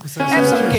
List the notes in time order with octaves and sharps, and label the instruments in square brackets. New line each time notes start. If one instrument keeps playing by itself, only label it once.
[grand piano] C#4
B3
A#3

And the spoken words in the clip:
que saiu É, essa sabe por quê?